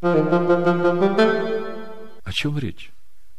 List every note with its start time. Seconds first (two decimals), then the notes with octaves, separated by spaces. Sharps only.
0.03 F3
0.14 D#3
0.32 F3
0.49 F3
0.66 F3
0.83 F3
1.01 G3
1.18 A3